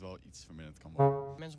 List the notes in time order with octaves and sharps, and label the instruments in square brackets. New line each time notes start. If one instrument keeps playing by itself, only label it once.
[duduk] C#3